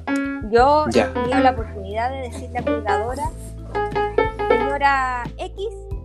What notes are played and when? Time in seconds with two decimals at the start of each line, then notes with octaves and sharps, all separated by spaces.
0.07 C#4
0.94 C4
1.15 B3
1.32 C#4
1.38 C4
2.67 D4
2.88 G#4
3.75 G#4
3.95 G#4
4.18 A4
4.39 G#4
4.50 A4
4.60 G#4